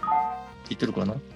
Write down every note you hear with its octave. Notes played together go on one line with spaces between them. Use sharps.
F#5 A5 D#6